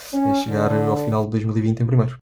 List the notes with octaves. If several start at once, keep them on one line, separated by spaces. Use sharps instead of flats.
C#4
D3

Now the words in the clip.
É chegar ao final de 2020 em primeiro.